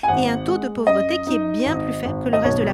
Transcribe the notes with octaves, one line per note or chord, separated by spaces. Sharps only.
G#5
G#1 F#5
G#3
F#2 D#5
D#4
G#1
G#1
D#5
B1 C#5